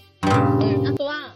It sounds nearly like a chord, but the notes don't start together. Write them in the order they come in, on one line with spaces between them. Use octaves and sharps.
G2 G3 A#2 C#3